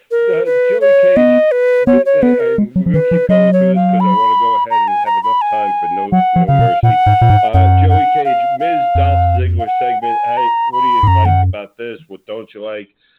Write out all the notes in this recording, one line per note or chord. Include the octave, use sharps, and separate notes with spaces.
A#4
B4
C#5
B3 D#5
B4
B3 C#5
C#5
B3 B4
A#4
G#3
F#3
F3
D#3 B4
F3
F#3 D#5
C#5
F5
B5
A#5
G#5
A#5
B5
G#5
F#3 F#5
F3
C#3 F5
B2
A#2 F#5
G#2
A#2
G#2
F#2 F#5
F#5
F5
F5
F2
F5
F#5
G#5
A#5
B5
G#2
F#2 A#5
F#5